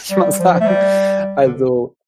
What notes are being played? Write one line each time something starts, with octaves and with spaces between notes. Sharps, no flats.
G3
F3
F3
A3
G3
D3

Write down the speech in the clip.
ich mal sagen. Also